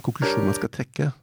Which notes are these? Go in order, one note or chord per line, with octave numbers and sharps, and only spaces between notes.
G3 D4 G4 A#4 C#5